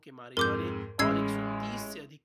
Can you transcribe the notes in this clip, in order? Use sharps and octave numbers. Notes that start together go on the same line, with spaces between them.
F2 G#2 A#4 D6 G6
A1 G#3 C#4 E6 G#6 C7